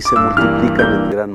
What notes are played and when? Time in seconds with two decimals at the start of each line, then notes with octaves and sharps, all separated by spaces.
0.05 D6
0.16 G2 E6
0.37 E3 G3 A#3 F6
0.58 G2
0.79 E3 G3 A#3 G6